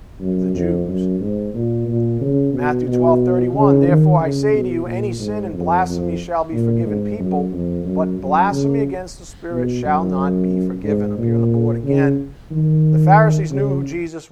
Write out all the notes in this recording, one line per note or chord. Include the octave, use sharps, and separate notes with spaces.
F#2
F2
F#2
G#2
A#2
A#2
C#3
B2
B2
C#3
D#3
C#3
B2
A#2
G#2
F2
F2
A#2
G#2
F#2
F2
F#2
F#2
C#3
B2
F#2
G#2
A#2
C#3
D#3
C#3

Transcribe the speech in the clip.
the Jews. Matthew 12, 31. Therefore I say to you, any sin and blasphemy shall be forgiven people, but blasphemy against the Spirit shall not be forgiven. Up here on the board again. The Pharisees knew who Jesus